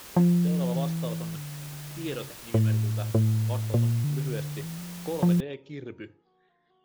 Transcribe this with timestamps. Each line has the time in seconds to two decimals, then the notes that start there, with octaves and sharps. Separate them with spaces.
0.16 F3
0.76 E3
1.36 D3
1.96 C#3
2.54 A2
3.15 A2
3.74 A#2
4.04 D3
4.63 E3
4.78 F3
5.23 F3